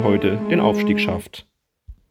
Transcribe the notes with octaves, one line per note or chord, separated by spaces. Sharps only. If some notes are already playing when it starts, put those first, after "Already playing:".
Already playing: A3
G#3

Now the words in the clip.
heute den Aufstieg schafft.